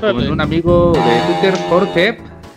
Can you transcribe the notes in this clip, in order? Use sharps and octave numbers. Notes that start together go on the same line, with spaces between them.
C#2 F#2 C#3
G#1 C#2 F#2
F2 E3